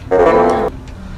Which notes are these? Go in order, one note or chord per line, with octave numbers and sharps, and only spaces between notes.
F#2
F2
E3
F2